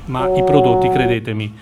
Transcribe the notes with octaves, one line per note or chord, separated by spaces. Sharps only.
F#3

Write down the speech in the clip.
ma i prodotti, credetemi,